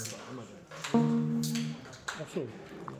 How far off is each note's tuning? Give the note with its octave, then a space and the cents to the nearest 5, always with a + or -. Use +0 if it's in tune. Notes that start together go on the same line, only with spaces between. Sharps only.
D#3 -30 A#3 -10